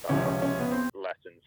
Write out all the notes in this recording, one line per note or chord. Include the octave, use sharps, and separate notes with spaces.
C#2 C3 F3 C#4
C#4
C#4
B3
C4